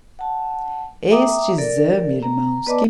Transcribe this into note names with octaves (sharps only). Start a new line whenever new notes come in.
F#5 A5
E5 G5 A#5 D6 D#6
A4 A#4 D5
A#5
B3 B4 D5 D#5 A5 D6